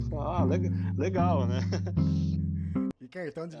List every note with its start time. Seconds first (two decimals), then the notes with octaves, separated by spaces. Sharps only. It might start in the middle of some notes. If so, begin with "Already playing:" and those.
Already playing: C2 A#2 G3
0.38 G2 F3 C4
1.18 G2 F3 C4
1.97 F2 D#3 G3 C4
2.75 G3 C4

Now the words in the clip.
Falei, ah, legal, legal, né? Que cartão de é.